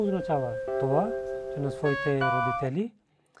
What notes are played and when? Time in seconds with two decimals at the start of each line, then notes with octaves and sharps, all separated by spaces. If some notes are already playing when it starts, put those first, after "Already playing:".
0.04 C5
0.68 G4 E5
1.85 C#5
2.21 F5 B5 D6 F#6